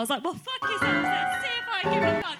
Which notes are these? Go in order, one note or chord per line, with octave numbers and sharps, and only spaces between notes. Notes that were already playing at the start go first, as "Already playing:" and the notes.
C#6 D#6 F#6 G6
A1 D3 F6 F#6 B6 C7
F#5 G5 F#6
A#6 F#7
E2 G3 C#5 A5
G#2 E5 A6 C#7